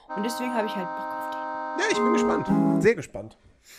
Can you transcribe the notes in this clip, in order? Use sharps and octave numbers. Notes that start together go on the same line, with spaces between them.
C4 D#4
A#3 G#4 C6
E3 G3 G#3 C#4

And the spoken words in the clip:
Und deswegen habe ich halt Bock auf den. Ja, ich bin gespannt. Sehr gespannt.